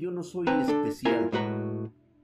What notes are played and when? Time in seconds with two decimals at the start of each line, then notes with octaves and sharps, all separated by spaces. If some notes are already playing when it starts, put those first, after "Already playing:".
0.47 C4 B4 A5 A#5
0.68 D4 A4
1.05 A#3 E4 F4 A#4 G#5
1.32 A2 G#3 F#4 B4 A#5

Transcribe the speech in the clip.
yo no soy especial.